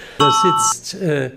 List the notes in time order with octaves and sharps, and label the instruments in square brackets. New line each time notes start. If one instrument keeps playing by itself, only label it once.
[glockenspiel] A5 C#6 E6 F#7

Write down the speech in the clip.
Da sitzt